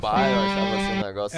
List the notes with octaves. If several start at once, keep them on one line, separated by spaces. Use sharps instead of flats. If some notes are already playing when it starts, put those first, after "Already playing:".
G3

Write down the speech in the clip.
foda. eu achava assim um negócio.